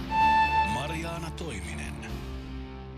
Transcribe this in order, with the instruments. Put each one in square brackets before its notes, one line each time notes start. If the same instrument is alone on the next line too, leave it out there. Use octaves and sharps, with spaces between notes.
[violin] A5